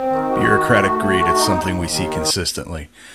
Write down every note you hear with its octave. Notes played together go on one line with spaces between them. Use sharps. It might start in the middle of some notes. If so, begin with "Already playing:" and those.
Already playing: C4
D#3
F#4
D#3
F#4
A3
F#4
A3
D#4
D#2
D#2
D#2
D#3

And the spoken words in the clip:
Bureaucratic greed. It's something we see consistently.